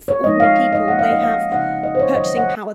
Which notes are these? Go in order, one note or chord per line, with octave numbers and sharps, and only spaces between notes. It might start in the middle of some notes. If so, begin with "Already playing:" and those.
C#5
F3 G#3 C4 D#4 D#5
F5
D#5
F3 A#3 C#4 F#5
F5
D#5
F5
C#3 F3 C4 D#4 F#5
D#5
C5
C#5
D#3 F#3 C4 D#5
F#5